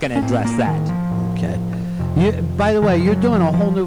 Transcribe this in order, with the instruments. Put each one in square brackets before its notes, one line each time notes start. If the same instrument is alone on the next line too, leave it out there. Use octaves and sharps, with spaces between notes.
[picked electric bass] C#4
A2 C4
A#3
D#3
F3
A2
F2 C3
D#3
F#2 C#3 F3
F3
F#3
F3
F3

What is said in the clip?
going to address that. Okay. You, by the way, you're doing a whole new